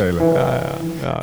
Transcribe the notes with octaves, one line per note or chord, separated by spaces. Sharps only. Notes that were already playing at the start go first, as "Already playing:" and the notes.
E3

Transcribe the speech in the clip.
spelen. Ja, ja, ja.